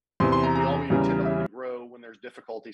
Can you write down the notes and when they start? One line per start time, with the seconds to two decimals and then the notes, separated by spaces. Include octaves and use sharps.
0.20 E2 C3 E3 C6
0.32 C6
0.43 A#5
0.55 A#5
0.90 E2 C#3 E3 G3
1.25 E5